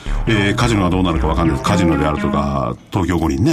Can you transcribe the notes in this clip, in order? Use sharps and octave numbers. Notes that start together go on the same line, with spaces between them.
D1
B2
G#1
B1
C3
F3
C#4
G#3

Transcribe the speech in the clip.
えーカジノはどうなるかわかんないです。カジノであるとか、東京五輪ね。